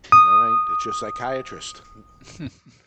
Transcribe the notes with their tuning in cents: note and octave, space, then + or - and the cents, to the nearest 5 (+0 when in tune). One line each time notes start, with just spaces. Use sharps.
D#6 -10